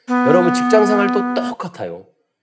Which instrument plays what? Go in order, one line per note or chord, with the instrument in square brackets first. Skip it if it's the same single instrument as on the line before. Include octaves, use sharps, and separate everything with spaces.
[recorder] B3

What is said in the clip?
여러분 직장 생활도 똑같아요.